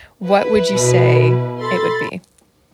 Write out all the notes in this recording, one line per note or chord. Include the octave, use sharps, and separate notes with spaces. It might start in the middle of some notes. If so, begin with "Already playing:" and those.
E4 B4
B2
A4 B5 C6 A6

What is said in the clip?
what would you say it would be?